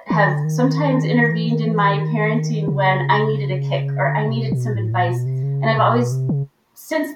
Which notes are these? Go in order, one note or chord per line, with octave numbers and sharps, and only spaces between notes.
D#3
D3
D#3
E3
D#3
E3
D#3
D3
D#3
C#3
D3
C3
B2
A2
A#2
B2
C3
C#3
B2
C3
C#3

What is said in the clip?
have sometimes intervened in my parenting when I needed a kick or I needed some advice. And I've always, since